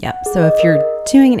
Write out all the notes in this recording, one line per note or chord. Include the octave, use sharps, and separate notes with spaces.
F#5
G#4
D#5
A#4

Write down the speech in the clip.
Yep. So if you're doing an